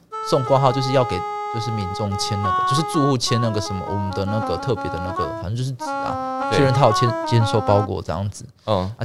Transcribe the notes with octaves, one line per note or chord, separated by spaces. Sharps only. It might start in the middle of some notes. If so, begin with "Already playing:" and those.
A4
G#4
G#4
F#4
G#4
F#4
F#4
E4
G#4
D#4
C#4
C#4
C4
C#4
C#4
E4
F#4
E4
D#4
C#4
C4
C#4
G#4
F#4
E4
D#4
C#4
C4
C#4
C4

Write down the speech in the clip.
送挂号，就是要给就是民众签那个，就是住户签那个什么我们的那个特别的那个，反正就是纸啊，对确认他有签签收包裹这样子嗯，啊。